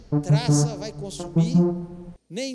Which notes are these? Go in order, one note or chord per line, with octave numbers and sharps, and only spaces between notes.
D3
D3
D3
F3
E3
F3